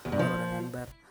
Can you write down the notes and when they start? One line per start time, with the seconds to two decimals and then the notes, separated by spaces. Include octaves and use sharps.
0.05 E2
0.12 G2
0.19 F3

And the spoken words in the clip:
அவரோட நண்பர்